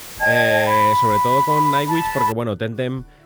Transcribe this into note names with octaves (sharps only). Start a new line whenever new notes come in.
D#5 G5 A5 G#6
B5
A5 B5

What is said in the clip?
Eh, sobre todo con Nightwitch, porque bueno, Temtem